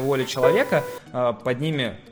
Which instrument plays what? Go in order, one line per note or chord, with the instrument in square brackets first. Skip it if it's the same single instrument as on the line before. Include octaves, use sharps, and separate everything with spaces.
[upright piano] B4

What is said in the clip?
воля человека э, под ними